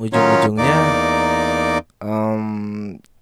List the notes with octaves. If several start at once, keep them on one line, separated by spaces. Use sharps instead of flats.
D#3 F#3 C#4 D#4 F4 C#5
E2 A#3 D#4 D5 D6